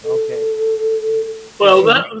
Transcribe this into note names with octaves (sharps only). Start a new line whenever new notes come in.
A4
B4